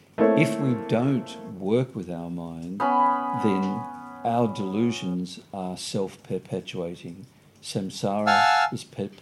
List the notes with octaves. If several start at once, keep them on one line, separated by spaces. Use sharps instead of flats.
A3 A#3 C4 E4 A4 C#5
B3 C#4 B5
F5 F#5 G#5 A5 E6 F6